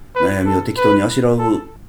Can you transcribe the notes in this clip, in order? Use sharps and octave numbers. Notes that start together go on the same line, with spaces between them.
B4
A4
B4
A4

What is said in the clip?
悩みを適当にあしらう